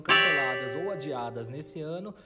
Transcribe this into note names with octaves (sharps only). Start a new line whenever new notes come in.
G4 C#5 D5 E5